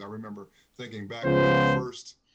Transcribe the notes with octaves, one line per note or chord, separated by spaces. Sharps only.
C#2 C#3 F3 B3 C5